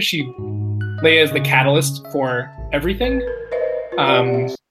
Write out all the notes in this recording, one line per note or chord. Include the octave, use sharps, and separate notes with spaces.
F#4
G#2
F#6
D#5
C#3
E5
A5
A1
B4
A#4
B4 C5 D#5 E5
F4 B4
C4 G4 D5 F#5
E5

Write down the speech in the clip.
She Leia is the catalyst for everything. Um,